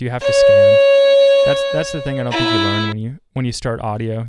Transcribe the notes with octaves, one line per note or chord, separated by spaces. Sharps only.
C#5
E4